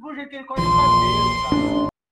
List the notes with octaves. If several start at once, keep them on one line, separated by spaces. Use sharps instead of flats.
D#1 A#1 E3 C6
A1 D4